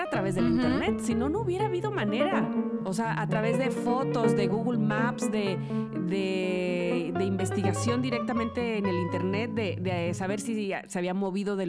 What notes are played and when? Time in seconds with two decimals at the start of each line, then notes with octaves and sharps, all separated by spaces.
0.05 D#5
0.14 C#3 E4 E5
0.39 F#2 E4 E5
0.63 F#2 D#4 D#5
0.87 A3 A4
1.11 E2 G#4
1.36 C3
1.60 C3 A4
1.84 C3
2.01 D#5
2.08 A3 D4 D5
2.20 D4 D5
2.32 A3 C#4 C#5
2.44 A#3 A#4
2.57 A3
2.81 E3
3.05 D#3
3.29 F#3 C#5
3.43 C5
3.53 F#3 B4
3.64 A#3 A#4
3.77 A#3 D4 A#4
3.89 A#3 A#4
4.01 D3 A#4
4.12 B4
4.23 D3 A#3 A#4
4.50 F#3
4.74 D3
4.90 C5
4.97 A3 B3 B4
5.22 A3 B3 B4
5.46 C#3 A4
5.70 A3
5.95 D#4
6.19 G#3
6.43 G#3
6.68 B3
6.80 A#4
6.91 B3 C4 B4
7.15 G#2 F4 F5
7.39 G#2 F#4 F#5
7.51 G4 G5
7.64 G#2 G4 G5
7.76 C#5 C#6
7.88 C#3 C#5 C#6
8.12 A3 D5 D6
8.31 C6
8.36 F2 C#5 C#6
8.61 F#3
8.84 G#2 B4 B5
9.09 C#4
9.32 E3
9.57 G#2
9.82 B2
10.06 G#3
10.30 C#4